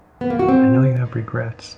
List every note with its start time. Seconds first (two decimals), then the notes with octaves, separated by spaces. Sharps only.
0.21 B3
0.30 A#3
0.39 F#4
0.49 C4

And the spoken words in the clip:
I know you have regrets.